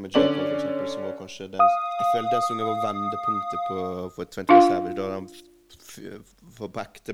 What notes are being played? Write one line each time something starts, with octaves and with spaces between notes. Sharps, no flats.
D3 C#4 D5 F#7
F5 D#6
D4 F4 F5